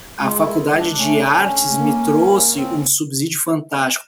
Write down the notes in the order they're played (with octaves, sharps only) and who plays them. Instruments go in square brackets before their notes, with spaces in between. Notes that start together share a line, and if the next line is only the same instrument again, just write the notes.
[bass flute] G#3 [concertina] F4
[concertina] E4
D4
[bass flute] A3 [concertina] C#4
[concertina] D4
C#4
[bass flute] A3
A#3
[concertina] C4